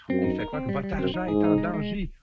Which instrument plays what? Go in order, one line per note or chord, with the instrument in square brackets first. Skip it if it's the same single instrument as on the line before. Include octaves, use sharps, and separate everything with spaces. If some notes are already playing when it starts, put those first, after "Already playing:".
[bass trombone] F#2 [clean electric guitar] C4
[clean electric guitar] D#4
A#4
C4
G3
G3
[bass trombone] F#2 [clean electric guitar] C4
[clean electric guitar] D#4
[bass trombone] G#2 [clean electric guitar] G#4
[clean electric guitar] D#4
G#3
G#3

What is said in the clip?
on fait quoi que votre argent est en danger.